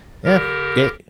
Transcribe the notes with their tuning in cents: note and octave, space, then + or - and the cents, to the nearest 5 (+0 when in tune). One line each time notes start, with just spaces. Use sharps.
D3 -40 G4 +0 A#4 +5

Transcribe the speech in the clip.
Yeah. Yeah.